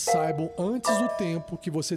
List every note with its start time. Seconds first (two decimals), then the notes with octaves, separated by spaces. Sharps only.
0.07 A#4 F5 F#5
0.85 D5 E5 B5 D6
1.02 D#5